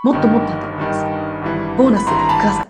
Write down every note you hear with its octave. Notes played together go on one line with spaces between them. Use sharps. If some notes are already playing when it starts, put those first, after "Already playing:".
Already playing: B5 C#6
G1 G2 D#3
G1 G2 D#3
G#1 G2 E3
B5
G#1 G2 E3 A#5 C6
A#5
A5 B5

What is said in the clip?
もっともっと働きます。ボーナスください。